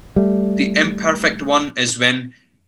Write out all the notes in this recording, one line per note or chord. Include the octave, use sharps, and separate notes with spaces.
G3 A3